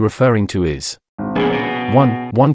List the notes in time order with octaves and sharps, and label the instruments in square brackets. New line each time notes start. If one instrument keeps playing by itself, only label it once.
[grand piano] G#1
[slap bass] A#1 A#2 [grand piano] C#3 B3 G#4
[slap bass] B2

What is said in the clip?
referring to is 1. One